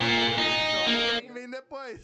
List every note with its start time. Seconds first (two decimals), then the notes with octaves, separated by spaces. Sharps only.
0.01 A#2
0.38 D#4
0.86 A#3